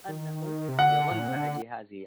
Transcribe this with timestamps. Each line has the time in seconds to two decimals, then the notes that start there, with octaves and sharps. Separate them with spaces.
0.09 D#3
0.69 C3
0.79 D3 F#5
1.11 A2
1.19 A#2
1.28 C3
1.36 D3